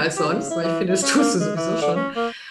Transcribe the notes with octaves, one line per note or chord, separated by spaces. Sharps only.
G4
C#3
E4
E3
E4
C#4
A#3
G#3
E3
D3
C#4
A#3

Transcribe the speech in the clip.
als sonst, weil ich finde, das tust du sowieso schon.